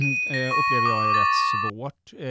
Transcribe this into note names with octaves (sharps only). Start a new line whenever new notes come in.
D#7
A#6
C#6
D6
A6